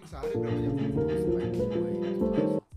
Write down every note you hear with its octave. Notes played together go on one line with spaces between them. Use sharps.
A#4
A#2 A4
A#1
C#3
A3
D#2 A#4
F#3
F3
A#2
G#3 B4
F3
G3
G3
A3 C5
D#3 C#5